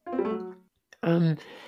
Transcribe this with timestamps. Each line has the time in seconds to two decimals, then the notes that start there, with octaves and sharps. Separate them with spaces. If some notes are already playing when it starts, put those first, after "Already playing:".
0.06 F4
0.13 C4
0.19 G3
0.25 A3
0.31 F#3